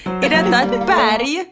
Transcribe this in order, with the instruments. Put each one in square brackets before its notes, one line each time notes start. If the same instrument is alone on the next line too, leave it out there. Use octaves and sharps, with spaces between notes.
[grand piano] F#3 [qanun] C5
[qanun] A#3
[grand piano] F#3
[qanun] A#3
[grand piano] G3 [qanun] A#3
[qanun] A#3
[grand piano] A3
[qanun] A#3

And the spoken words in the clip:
Är detta ett berg?